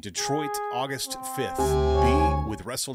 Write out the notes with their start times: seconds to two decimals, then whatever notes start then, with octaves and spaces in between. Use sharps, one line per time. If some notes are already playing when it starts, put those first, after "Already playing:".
0.18 G#4
1.06 C4
1.59 D2 C3 G#5
1.94 C#5